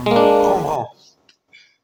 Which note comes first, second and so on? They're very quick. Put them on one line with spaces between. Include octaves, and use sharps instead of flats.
G#3 A#3 D4